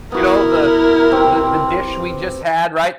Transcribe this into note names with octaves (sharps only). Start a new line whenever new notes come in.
B3 E4 F#4 A#4
C4 G4 B4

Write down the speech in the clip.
you know, the the, the dish we just had, right?